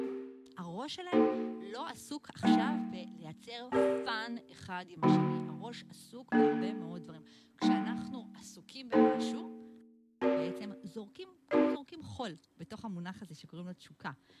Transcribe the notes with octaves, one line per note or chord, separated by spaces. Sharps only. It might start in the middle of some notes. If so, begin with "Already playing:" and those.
Already playing: C4 G4 A#4
A#3 D#4 F#4 A4 C5
G3 A#3 D#4
C4 G4 A#4 D5
D3 F#3 A#3 D#4 F#4
A#3 D4 A4
G3 A#3 D#4
A#3 D#4 A4 C5
C4 F#4 A#4 D5
C4 D#4 F#4 A#4 D5